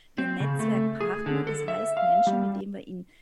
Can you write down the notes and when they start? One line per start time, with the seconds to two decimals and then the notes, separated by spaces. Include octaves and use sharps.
0.18 C4
0.40 C#3
0.59 A3
1.01 G#4
1.26 D3
1.47 A4
1.68 E5
1.97 F5
2.27 G3